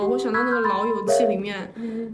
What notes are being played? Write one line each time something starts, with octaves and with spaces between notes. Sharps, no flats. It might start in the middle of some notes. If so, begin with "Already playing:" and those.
G4 F#5
B5 C#6 E6 F#6 G#6 B6
C6 F6 G6
B5 C6 A6
G#4 A#4 C#5 E5 F5